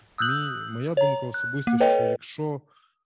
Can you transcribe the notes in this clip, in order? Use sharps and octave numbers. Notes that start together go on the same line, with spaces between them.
D#6 E6 F#6 G6 F#7
C#5 A#5
F#6
A#3
A4 B4 C#5 D#5 G5